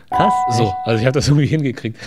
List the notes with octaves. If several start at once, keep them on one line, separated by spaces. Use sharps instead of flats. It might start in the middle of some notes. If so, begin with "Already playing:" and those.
F#5 B5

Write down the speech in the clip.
Krass. So, echt? also ich habe das irgendwie hingekriegt.